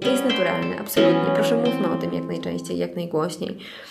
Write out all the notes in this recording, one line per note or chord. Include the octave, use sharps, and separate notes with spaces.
G3 B3 C#4
E5 G5 C6
A4
E3 F#3 B3 C#4
C4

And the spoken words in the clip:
To jest naturalne, absolutnie. Proszę mówmy o tym jak najczęściej, jak najgłośniej.